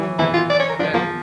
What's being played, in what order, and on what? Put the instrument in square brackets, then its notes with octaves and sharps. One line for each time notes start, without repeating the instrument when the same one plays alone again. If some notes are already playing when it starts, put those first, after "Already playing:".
Already playing: [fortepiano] E3
[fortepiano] E3 [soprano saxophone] E4
[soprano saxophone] F4
D5
C#5
A#4
[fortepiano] F3 [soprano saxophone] D4
[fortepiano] F3 [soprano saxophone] A#3